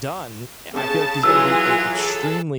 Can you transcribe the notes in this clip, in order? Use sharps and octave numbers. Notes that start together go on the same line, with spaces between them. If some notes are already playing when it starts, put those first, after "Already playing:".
C#3 A5
E3 F#3 F4 G#4 E6
G#4 A4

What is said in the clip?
done, I feel like he's going to be an extremely